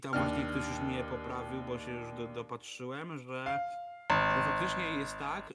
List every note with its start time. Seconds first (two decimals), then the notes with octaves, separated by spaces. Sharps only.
0.13 D#2 D4 F6
3.46 F5
4.10 G#1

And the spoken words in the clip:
tam właśnie ktoś już mnie poprawił, bo się już do, dopatrzyłem, że że faktycznie jest tak,